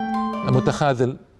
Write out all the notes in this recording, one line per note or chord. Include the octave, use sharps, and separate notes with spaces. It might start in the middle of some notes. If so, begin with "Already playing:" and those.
Already playing: A3 G5
C6
D5
G3
G#3 D5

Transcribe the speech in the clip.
متخاذل